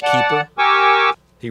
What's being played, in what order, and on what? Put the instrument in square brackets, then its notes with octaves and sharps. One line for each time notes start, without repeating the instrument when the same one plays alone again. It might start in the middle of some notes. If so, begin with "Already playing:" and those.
[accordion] D5 F#5 A5
G4 A#4 G#5 C#6 D6 E6